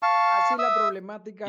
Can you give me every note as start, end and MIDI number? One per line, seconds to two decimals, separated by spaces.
0.03 0.53 77
0.03 0.53 81
0.03 0.53 85
0.59 0.89 76
0.59 0.89 87
0.59 0.89 88